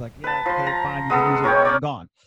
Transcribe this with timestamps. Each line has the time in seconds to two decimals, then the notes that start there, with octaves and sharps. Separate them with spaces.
0.24 B4 A5
0.46 F3 C6
0.67 A#5
1.10 G#3 B3 A4
1.43 C#4 A#4 C#5 G5
1.65 C#4 C#5 D5